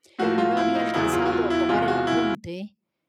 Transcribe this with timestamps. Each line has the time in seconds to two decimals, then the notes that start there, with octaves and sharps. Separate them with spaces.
0.19 A2 F3 A#3 F#4
0.38 F4
0.57 E4
0.75 D#4
0.94 E2 C#3 F#3 B3 E4
1.13 F4
1.26 F#4
1.32 F4
1.50 E4
1.69 E2 C3 E3 G#3 F4
1.88 F#4
2.07 E4